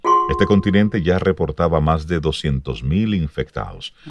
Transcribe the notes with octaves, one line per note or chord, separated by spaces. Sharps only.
F4 G#4 F#5 C6 C#6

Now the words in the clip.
este continente ya reportaba más de 200.000 infectados.